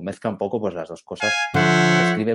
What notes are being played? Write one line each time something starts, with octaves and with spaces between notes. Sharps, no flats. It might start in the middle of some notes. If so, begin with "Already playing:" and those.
F5 G#5
D3 F3 C5 C#5 E5 F#5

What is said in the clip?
mezcla un poco pues las dos cosas. Describe